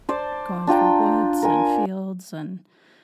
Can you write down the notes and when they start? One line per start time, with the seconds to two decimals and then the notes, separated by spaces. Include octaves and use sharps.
0.09 C5 D5 A5
0.67 D4 F4 G5 A#5
1.42 A#4 G#5